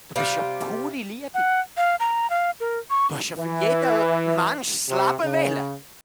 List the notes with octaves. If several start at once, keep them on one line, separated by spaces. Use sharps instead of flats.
C3 G3 F4
F#5
F5
A#5
F5
A#4
C#6
E3
C3
C#3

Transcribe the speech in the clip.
Du bist ja pure Liebe. Du hast ja für jeden Mensch das Leben wählen.